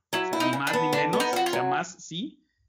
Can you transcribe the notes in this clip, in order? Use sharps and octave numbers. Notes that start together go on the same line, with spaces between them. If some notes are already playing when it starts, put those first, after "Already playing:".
F#3 E4
E4
D#4
C#3
D4
B3
D3 D4
B3
D#4
F2 F#4
F4
F#3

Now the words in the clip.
O sea, ni más ni menos, o sea, más sí,